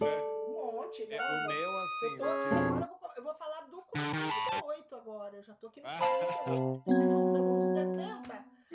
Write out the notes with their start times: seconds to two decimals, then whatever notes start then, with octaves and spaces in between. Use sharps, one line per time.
0.01 A4 D5
1.19 F#5 F6
1.48 D#6
2.22 C#4 G#4
2.51 F2 B2 D4
3.95 D3
4.13 D#3
4.30 A5 B5
4.49 G3 A5
6.01 C5 F5 A5 B5
6.47 C3
6.89 F#3 B3 C4 G#6